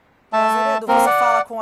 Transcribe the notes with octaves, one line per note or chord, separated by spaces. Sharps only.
A3 E5 A5
A#3 C4 A#4
D5 F#5